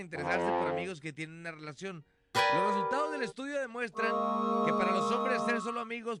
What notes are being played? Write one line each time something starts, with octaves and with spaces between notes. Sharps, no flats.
F2
G4 A#4 B4 D5 G5 G#5
G#3 A#3 C#6 D#6 E6